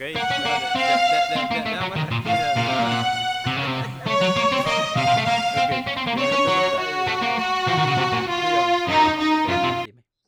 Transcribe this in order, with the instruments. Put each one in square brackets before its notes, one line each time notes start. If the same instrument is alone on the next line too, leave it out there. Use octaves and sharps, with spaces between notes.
[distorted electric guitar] A#3 [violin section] F#5
[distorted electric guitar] C#4
A#3
[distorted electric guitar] C4 [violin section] F5
[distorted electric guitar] C4
A#3
A3
F#3
D#3
A#2
[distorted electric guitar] A2 [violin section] F5
[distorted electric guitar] A#2
C3
A#2
[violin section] F#5
[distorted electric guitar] C3
C#3
C3
[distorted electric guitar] A3 [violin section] C#5
[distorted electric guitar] F#3
A#3
C4
[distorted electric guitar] A#3 [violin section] D#5
[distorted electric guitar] C3 [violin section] F5
[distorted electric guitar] C3
A3
[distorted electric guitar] A#3 [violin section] F5
[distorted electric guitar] C4
C4
C#4
C4
A#3
[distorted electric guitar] C4 [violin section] C#5
[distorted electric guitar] C#4
F#3
[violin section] F#4
[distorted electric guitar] A3
A#3
[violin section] F#4
[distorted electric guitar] F3
D#3
C#3
C3
A#2
[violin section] F4
[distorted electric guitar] F#2 [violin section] D#4
[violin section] D#4
[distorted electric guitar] F#2 [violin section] F4
[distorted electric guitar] C3